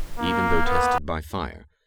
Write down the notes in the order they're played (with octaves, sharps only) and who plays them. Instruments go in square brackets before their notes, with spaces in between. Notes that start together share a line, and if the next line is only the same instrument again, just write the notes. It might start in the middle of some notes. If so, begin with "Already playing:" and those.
[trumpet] A#3
B3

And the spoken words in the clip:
even though tested by fire,